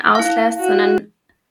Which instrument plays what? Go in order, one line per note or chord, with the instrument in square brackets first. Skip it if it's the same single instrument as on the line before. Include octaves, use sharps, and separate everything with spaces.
[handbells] E4 F5
[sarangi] F#4